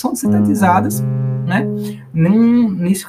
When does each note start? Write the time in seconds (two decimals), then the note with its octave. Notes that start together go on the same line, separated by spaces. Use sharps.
0.24 G#2 G#3
0.58 G#2
0.92 C3
1.60 G#3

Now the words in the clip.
são sintetizadas né, nisso